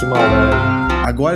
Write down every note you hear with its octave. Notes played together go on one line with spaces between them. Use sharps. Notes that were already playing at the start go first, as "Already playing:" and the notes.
Already playing: F5
F3 A3 C4
C3
F3 C4